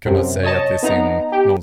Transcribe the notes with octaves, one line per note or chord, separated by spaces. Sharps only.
F#2 C3
C#5 D#5 A5
B3 D#4 A#5
G4